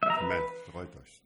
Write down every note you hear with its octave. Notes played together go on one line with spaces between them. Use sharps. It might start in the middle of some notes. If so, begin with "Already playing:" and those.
E5
A#5
B4